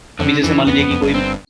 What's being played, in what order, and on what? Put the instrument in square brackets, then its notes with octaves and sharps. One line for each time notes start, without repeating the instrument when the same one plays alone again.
[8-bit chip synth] F2 [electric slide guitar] D3
[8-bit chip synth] F2 [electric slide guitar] E3
[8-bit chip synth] E2 [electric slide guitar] B3
[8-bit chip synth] F2
F2
G1 G2
[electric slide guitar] C4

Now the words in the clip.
अभी जैसे मान लीजिए कि कोई